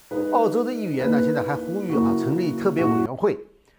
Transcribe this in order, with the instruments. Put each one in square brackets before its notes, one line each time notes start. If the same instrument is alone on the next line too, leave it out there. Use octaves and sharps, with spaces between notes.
[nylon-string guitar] G#3 D#4 G#4 [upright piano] B4
[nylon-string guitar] E3 A#3 D#4 G#4 [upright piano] B4
[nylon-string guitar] C#3 F#3 A#3 E4 A#4 [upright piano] F#4
[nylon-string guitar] A#2 F#3 C#4 E4 G#4 [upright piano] F#4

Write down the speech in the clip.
澳洲的议员呢现在还呼吁哈成立特别委员会